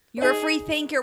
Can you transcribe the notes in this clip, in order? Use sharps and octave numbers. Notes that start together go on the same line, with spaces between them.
C#5
D#4 G#4 D#5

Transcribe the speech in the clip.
You're a free thinker.